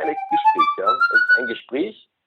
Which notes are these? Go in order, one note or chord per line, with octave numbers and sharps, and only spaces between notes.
G5
G5
G#5
A5
D6
E6
F6
F#6
F#6